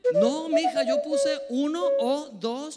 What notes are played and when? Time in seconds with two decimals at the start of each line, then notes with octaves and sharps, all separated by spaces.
0.05 B4
0.14 D5
0.22 C#5
0.52 E5
0.64 F#5
0.76 E5
0.86 E5
0.93 D5
1.11 C#5
1.82 C#5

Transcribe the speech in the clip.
No, mija, yo puse uno o dos